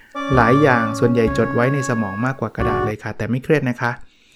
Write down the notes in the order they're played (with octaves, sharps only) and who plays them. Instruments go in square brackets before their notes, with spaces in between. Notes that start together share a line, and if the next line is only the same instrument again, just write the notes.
[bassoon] C#4 [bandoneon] D5 D6
[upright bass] A1 F4
[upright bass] C3 [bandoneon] C#5
[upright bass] A#1 D3 [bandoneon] F#4 D5